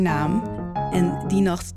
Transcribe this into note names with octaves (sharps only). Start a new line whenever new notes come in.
G#2 A5
F3
G#2
F3
C#2 G#5
C#3 F#3
C#2
C#3 F#3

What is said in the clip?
naam. En die nacht